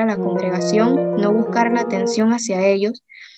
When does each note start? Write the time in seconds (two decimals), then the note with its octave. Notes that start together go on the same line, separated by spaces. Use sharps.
0.14 F#3 A#4
0.24 F3
0.36 B4
0.45 F3
0.58 D#5
0.80 A#4
0.96 D5
1.13 B4
1.29 A#4
1.36 G#3
1.46 F#3 G#4
1.62 F4
1.69 B3
1.79 A#3 G#4
1.96 A#4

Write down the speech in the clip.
a la congregación, no buscar la atención hacia ellos,